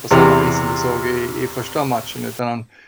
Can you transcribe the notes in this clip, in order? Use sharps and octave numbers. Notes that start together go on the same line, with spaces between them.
E2 C3